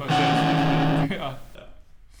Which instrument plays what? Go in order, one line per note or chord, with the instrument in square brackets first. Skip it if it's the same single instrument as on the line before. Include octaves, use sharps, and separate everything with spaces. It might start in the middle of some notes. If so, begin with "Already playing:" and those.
[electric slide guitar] D#3 E3 C#4 F#5